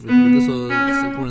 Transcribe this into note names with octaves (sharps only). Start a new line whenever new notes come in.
B3
C#4